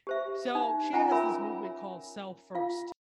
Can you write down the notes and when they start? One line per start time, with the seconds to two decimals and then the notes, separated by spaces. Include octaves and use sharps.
0.07 G4 C5 E5
0.55 D#4
0.93 C#4 F4 F#5 G#5 A#5
1.11 F4 A#4 C#5 E5 B5 D6
2.55 F4 F5